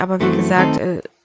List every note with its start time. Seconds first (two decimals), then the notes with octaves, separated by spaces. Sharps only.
0.20 F#2 E3 A3 C4 F#4
0.57 D#3 A3 C4 D#4 A4